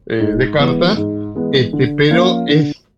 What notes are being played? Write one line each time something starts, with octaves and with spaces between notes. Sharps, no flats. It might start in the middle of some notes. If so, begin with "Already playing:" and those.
G#2
E3 G#3 B3
G#2
E3 G#3 B3
D3
F3 A#3 C#4 F4
D3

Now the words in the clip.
eh, de cartas, este, pero es